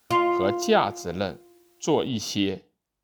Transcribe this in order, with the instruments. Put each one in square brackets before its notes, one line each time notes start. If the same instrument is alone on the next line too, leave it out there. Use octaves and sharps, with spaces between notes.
[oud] F4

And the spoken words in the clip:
和价值论做一些。